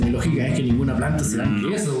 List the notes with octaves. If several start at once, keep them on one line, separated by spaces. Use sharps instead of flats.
B1 E2 A3
D2 A#2 F#3
A2 F3 A3 B3
D#2 G#2 A3 A#3
A2